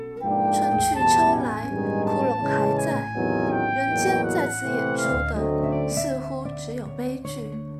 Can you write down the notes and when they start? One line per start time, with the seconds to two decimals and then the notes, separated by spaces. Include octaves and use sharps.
0.23 G#2 F3 A#3 D4 G5
0.95 B2 G3 B3 A5
1.32 G#5
1.69 G2 D#3 G#3
2.05 A5
2.41 C#3 E3 G#3 C#4
2.78 G#5
3.15 E2 C3 D#3 F#3 B3
3.51 G5
3.88 E2 B2 F#3 A#3
4.24 F#5
4.61 C3 E3 A3 C4
4.97 F5
5.33 D3 F#3 A3 C4 D#5
5.71 D5